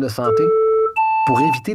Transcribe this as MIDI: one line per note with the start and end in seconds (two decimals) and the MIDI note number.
0.25 0.85 69
0.96 1.52 81